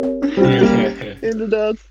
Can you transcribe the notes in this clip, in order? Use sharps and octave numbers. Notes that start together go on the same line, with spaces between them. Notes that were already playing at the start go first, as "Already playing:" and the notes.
Already playing: C4 G4 A#4 C#5
G3 C#4 G4 C5
G3 A#3